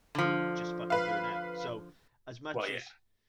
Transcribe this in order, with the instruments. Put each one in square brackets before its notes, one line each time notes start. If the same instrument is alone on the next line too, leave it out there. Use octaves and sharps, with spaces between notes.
[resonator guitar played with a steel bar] D3 F3
[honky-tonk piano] B4 F5